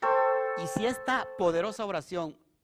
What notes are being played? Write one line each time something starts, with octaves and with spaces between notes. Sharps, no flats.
A4 C5 G5 C#6